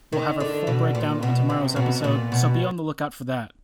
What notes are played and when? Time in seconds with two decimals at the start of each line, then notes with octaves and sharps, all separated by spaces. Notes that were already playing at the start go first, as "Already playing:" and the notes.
0.13 D#3
0.40 D3
0.67 B2
0.95 A#2
1.23 B2
1.50 C3
1.76 B2
2.04 A#2
2.32 B2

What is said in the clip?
We'll have our full breakdown on tomorrow's episode, so be on the lookout for that.